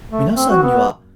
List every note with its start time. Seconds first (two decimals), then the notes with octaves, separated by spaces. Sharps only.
0.11 A3
0.36 C4
0.50 F#4
0.63 B3